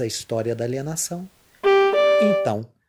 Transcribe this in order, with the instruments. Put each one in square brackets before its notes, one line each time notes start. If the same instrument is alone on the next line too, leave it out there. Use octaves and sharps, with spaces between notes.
[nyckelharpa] G4
D5